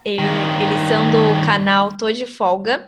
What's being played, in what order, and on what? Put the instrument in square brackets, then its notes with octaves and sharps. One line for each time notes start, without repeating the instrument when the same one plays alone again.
[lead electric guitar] G2 D#3